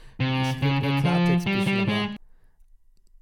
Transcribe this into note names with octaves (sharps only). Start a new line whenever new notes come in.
C3
C#3
C#3
F3
G3
G3
G#3